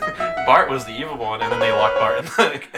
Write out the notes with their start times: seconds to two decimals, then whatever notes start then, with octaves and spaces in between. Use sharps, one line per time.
0.02 D#5
0.20 E5
0.37 F#5
1.41 A#4
1.51 B4
1.61 C#5
1.79 B4
1.96 C#5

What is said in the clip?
Bart was the evil one, and then they lock Bart in the